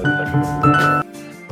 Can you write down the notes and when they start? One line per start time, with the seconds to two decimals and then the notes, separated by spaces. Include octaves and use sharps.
0.04 D3 F#6
0.34 D3
0.63 D3 E6
0.74 F#6
0.84 E6